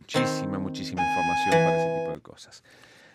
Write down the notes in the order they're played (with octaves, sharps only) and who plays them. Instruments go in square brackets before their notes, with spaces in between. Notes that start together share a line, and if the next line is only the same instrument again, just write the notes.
[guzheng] D#3 C4 C6
[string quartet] G#5
[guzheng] E3